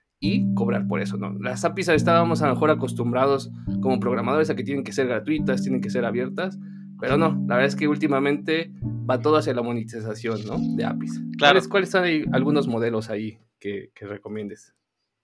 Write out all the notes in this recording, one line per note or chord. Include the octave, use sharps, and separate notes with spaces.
A#2 G3 D4
A#2 F3 A#3
A2 G3 D4
D3 G3 D4
C#3 G3 C#4
A#2 A3 D4
E3 A#3 C#4
C#3 F3 A#3 C#4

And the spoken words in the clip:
y cobrar por eso, ¿no? Las APIs estábamos a lo mejor acostumbrados como programadores a que tienen que ser gratuitas, tienen que ser abiertas, pero no, la verdad es que últimamente va todo hacia la monetización, ¿no? De APIs. Claro. ¿Cuáles, son algunos modelos ahí que, recomiendes?